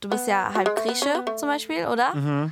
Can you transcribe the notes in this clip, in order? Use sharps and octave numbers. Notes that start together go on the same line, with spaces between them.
B3
F#3
G#3
A3
B3
C#4
B3
A3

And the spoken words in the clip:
Du bist ja halb Grieche zum Beispiel, oder?